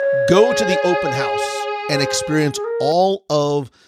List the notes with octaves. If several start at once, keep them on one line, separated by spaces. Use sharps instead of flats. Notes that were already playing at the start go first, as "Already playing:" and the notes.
Already playing: C#5
G#4
C5
G#4
A#4